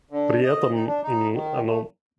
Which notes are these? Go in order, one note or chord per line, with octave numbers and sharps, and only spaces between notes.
D3
D#5
D#4
D4
D#4
D#3
A3